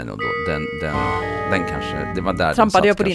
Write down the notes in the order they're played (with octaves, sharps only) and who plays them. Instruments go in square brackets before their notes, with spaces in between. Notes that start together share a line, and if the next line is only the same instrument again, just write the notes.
[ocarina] A#4 [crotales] D#6 B6 C#7
[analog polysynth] A#1 G2 [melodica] D4 F#5 C6 [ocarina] A4
[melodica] D#5 G#5